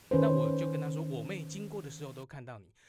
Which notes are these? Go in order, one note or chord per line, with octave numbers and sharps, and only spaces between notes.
D#3 C#4 B4 C5